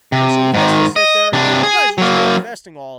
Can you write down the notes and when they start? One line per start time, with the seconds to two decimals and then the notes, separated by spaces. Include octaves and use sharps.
0.12 C3
0.54 G#2 D#3
0.96 D#5
1.33 C3 D4
1.63 G#4
1.98 F#3 A#3